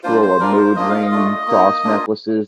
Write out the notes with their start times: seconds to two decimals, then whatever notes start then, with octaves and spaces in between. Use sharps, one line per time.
0.03 G3 A#3 D4 F4 C5
0.22 C5
0.39 G3 D4 F4 A#4
0.58 C5
0.76 A#3 D4 F4 D#5
0.89 F5
1.02 D#5
1.11 A3 D4 F4
1.48 A#3 D#4
1.84 A#3 D4 F4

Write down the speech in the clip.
full of mood ring cross necklaces